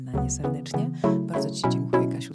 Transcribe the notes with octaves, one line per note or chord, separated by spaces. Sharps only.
D2 C#3 F#3 B3
C#3 E3 B3
C#3 E3 B3
C#3 F#3 A3 E4
C#3 F#3 A3 E4
B2 F#3 C#4 E4
B2 F#3 C#4 E4